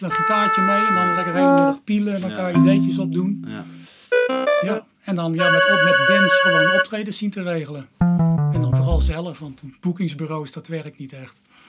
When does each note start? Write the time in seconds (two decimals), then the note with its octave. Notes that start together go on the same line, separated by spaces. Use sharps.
0.11 A4
1.35 C#4
2.55 E3 C4
4.12 B4
4.29 C4
4.47 D5
4.68 A3
5.40 C#5 F#6
8.01 F3
8.19 E3
8.38 D3
8.55 B2
8.73 C3
8.91 C2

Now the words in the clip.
Een gitaartje mee en dan Ja. lekker de hele middag pielen en elkaar Ja. ideetjes opdoen. Ja. Ja, en dan ja, met, op, met bands gewoon optreden zien te regelen. En dan vooral zelf, want boekingsbureaus, dat werkt niet echt.